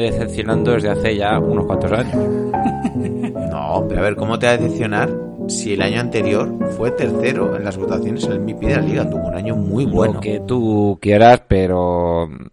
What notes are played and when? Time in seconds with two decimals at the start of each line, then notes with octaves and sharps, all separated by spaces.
0.06 B4
0.09 E1 C#5
0.50 E2 D#3 G#3 A#4
0.91 E1 B4
1.31 E2 D#3 G#3 B4
1.72 C#2 C#5
2.13 B2 G#3 D#5
2.54 C#2 G5
2.95 B2 G#3
3.35 G#1 E5
3.70 D#5
3.75 G#2 E3 C#5
4.16 G#1 C#5
4.57 G#2 E3 D#5
4.97 A#1 B4
5.38 A#2 G3
5.78 A#1 B4
6.20 A#2 G3 C#5
6.60 B1 C#5
6.87 B4
7.01 A#2 G#3
7.14 C#5
7.41 B1 B4
7.82 A#2 G#3 A#4
8.23 A#1 B4
8.63 G#2 D#3 C#5
9.04 A#1 D#5
9.15 E5
9.26 D#5
9.44 G#2 D#3 D#5
9.86 G1
10.26 G2 G3